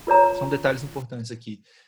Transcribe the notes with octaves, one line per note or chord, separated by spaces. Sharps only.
F4 B4 C#5 A#5